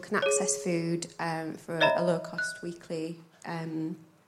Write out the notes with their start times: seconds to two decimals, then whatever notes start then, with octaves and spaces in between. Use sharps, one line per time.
0.22 G#4 C#5
1.81 C#5 D#5 E5 A#5 B5
2.38 F#6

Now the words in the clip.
can access food um, for a low cost weekly um,